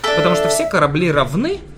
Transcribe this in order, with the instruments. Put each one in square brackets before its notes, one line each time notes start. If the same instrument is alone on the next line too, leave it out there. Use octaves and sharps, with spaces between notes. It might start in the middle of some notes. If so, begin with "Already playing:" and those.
[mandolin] D4 A4 E5